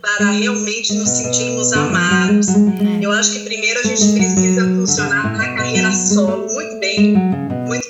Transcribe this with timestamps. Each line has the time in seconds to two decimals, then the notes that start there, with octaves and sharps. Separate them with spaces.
0.19 G#3
0.89 G#3
1.05 B2
1.24 B2
1.75 D3
1.89 F#3
1.93 F3
2.11 F#3
2.28 G#3
2.48 F#3
2.54 G#3
2.67 F#3
2.79 G#3
3.84 A3
4.01 G#3
4.19 F#3
4.37 F#3
4.88 D3
4.98 D3
5.06 C#3
5.24 A2
5.40 B2
5.58 B2
5.75 F#3
5.93 F#3
6.10 G#3
6.27 A3
6.97 G#3
7.15 F#3
7.32 C#3
7.50 B2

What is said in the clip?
para realmente nos sentirmos amados. É. Eu acho que primeiro a gente precisa funcionar na carreira solo muito bem, muito